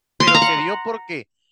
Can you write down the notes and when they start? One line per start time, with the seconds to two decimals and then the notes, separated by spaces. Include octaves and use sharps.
0.20 C6
0.27 F5
0.35 A#5
0.42 F#5